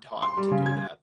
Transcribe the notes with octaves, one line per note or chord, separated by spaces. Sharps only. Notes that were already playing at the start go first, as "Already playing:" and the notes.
C6
G3
C#3
G#6